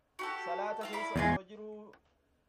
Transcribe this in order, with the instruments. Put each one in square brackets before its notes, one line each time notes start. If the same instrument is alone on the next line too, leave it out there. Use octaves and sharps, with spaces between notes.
[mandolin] F#4 G4 A4
F4 F5 E6
E4 D5 B5
[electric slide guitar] E2 G#3 [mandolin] C4 F4 G#5